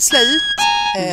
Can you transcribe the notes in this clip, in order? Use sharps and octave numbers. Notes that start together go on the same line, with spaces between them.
G#6
G#5 A#5